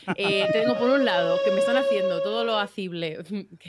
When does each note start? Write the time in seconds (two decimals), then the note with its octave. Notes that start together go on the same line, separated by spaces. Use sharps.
0.24 D#5
0.77 C#5
2.37 B4